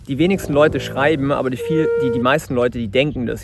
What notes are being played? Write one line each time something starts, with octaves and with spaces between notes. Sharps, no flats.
A1
A#4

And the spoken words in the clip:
die wenigsten Leute schreiben, aber die, viel, die, die meisten Leute, die denken das.